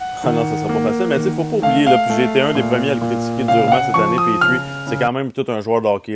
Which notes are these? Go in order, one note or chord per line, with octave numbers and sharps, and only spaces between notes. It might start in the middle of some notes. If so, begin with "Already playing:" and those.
Already playing: F#5
D#3
A#3
D#3
A3 F5
F5
A3
A#2
A#2
C#3 F5
F5
F#5
F3 C#6
D#6
C#3 F6
C#3